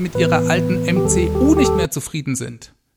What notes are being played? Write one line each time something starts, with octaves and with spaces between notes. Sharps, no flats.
A2 E3 B3 B4
G4
D#2 D#3 G3 A4
G4
G4
A4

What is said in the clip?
mit ihrer alten MCU nicht mehr zufrieden sind.